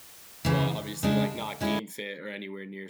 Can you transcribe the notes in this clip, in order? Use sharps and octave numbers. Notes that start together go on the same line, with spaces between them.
D2 C#3 E3
C#3 G#3 D4
D3 G#3 C#4 E4